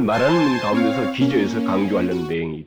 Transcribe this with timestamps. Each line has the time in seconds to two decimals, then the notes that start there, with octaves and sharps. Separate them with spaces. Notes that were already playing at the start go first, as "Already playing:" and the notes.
0.12 C5 G#5 A5 C6
0.73 C4 C#5 F5
1.20 A#3 C#4
2.11 F#4